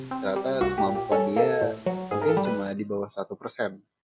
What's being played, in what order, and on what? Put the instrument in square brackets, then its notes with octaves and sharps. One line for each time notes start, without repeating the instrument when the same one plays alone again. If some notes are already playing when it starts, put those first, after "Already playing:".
Already playing: [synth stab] C3
C4
G3
[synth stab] C2 [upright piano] F#4
[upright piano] G4
[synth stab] A#2
[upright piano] G4
[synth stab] C#4 [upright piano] A4
[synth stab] A#3 [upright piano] A4
[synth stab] A2
F#3
[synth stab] G#2 [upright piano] G#4
[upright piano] A#4
A4
[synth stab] G3
[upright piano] B4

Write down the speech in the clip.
ternyata kemampuan dia mungkin cuma di bawah satu persen